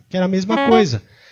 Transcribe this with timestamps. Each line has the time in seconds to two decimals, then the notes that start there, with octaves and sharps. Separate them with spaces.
0.51 E4
0.56 C#4
0.71 F#4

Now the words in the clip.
que era a mesma coisa.